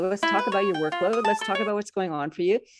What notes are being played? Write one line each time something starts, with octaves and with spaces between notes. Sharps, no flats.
E4
B4
C#5
G5
F4
D#6
A5
A4
C#5